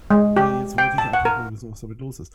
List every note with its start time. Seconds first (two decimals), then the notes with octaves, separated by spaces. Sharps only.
0.10 G#3
0.37 G4
0.78 G5
0.98 A5
1.13 F#5
1.25 A#4